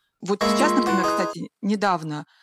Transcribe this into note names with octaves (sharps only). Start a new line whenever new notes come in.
G#3 A#3 E4 C#6 E6 A#6
F4 C6
E4 F#4 B4 C6
D#4 G#4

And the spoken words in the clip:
Вот сейчас, например, кстати, недавно